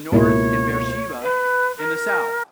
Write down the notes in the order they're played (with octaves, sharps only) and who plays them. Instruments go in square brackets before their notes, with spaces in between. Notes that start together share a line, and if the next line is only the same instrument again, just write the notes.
[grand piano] C#2 B2 A#3 E4 [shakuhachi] C#5 D5
[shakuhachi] B4
A#4